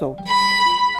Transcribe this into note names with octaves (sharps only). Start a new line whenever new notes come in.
B5